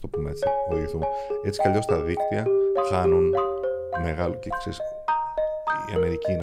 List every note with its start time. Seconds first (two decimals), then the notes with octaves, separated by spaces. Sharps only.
0.14 G#4
0.43 C#5 G#5
0.72 G#4
1.02 C#5 G#5
1.30 G#4
1.59 D#5 G5
1.89 G#4
2.17 D#5 G5
2.46 G4
2.76 C#5 F5 C6 D#6
3.05 G4
3.33 C#5 F5 C6 D#6
3.63 C5
3.93 F5 C6 G6
4.21 C5
4.51 F5 C6 G6
4.80 D#5
5.08 A#5 D#6 G6
5.38 D#5
5.67 A#5 D#6 G6
5.96 A#4
6.25 D#5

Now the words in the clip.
το πούμε έτσι. Θα οδηγηθούμε. Έτσι κι τα δίκτυα χάνουν μεγάλο. Και ξέρεις, η Αμερική είναι